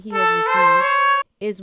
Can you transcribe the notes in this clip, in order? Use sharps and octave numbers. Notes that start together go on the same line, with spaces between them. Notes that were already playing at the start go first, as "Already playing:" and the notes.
A4
C5
C#5